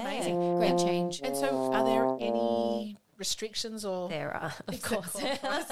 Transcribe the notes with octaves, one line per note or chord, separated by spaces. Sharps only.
F3
C#3
C3
A#2